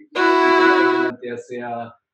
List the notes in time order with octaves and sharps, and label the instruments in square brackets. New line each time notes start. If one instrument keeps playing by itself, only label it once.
[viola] E4 F#4